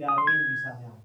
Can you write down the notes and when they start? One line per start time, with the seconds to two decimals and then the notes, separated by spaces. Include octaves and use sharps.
0.08 D#6
0.18 C6
0.27 G#6